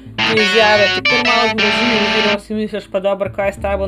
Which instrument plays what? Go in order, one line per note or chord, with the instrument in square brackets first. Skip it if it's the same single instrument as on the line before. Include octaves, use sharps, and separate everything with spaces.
[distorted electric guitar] A2 D#3
F#4 C#5
A4 D5
A4 E5
G3 A3